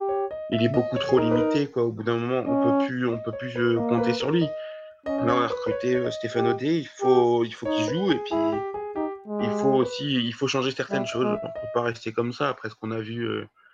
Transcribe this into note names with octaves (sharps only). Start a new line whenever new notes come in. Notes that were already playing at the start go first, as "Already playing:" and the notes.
Already playing: G4
C#5
D#5
E5
D#5
C#5
G#4
D#4 A#4
B4
A#4
C#4 D#5
D#5
C#5
B4
A#3 D#5
B4
A#4
D#5
C#4 D#5
D#5
C#5
B4
B4
C#5
C#5
D#5
G4
G4
D#4 C#5
B4
G#4
E4 G#4
G4
G#4
D#4 G4
G#3
G4
G#4
B4
G3 E5
E5
D#5
G#3
E5
D#5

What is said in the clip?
il est beaucoup trop limité, quoi. Au bout d'un moment, on peut plus, on peut plus euh, compter sur lui. Là, on a recruté euh, Stéphane Audet, il faut, il faut qu'il joue et puis il faut aussi, il faut changer certaines choses. On ne peut pas rester comme ça après ce qu'on a vu euh,